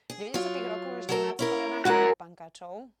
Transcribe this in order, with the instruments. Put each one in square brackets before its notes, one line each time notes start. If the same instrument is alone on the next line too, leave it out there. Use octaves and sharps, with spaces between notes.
[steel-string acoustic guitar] G#4
F#3 F4
F#3 A4 A#4
C#4 E4 A#4
[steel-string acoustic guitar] G#3 E4 F#5 [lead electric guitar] F#4 A#4